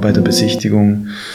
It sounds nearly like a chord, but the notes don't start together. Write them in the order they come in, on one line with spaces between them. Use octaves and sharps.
B3 F3 A#3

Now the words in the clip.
bei der Besichtigung